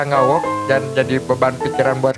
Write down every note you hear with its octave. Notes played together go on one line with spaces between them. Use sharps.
D#3 C#5 C#6
G#5
A5
G#2 C5 C6
A3
E2
E2
D#3 A4 A5
F#5
G#4 G#5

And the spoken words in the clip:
nggak work dan jadi beban pikiran buat